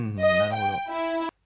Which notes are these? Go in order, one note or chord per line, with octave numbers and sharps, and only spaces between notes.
D#5
G5
E4